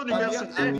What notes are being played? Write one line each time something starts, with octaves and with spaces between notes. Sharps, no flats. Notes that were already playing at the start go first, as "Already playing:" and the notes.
B3 E5
C#3